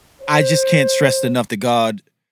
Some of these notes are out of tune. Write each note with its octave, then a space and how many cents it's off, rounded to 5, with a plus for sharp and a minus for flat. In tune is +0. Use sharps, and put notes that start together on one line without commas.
C5 +20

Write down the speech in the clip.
I just can't stress enough that God